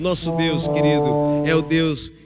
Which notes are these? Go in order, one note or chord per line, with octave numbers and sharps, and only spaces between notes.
E3
D3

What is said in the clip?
nosso Deus, querido, é o Deus